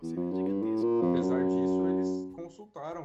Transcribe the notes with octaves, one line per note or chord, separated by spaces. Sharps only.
E2
F2
F#2
G2
A2
A#2
F2
F#2